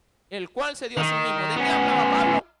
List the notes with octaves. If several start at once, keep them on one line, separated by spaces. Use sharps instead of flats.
D#3
B3 C#4